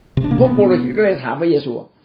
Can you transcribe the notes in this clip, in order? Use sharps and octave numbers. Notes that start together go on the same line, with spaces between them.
C3
D4
A#3
B2
B3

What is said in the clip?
พวกโปรหิตก็เลยถามพระเยซู